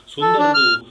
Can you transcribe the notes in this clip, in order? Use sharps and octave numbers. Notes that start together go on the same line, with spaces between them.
A4
D4
F6